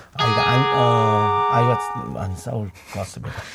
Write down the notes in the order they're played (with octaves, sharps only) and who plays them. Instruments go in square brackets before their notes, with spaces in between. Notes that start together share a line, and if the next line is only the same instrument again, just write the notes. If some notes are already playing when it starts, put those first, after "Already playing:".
[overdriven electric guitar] G#4 [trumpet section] F#5 A#5 D6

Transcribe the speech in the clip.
아이가 안, 어, 아이가 많이 싸울 것 같습니다.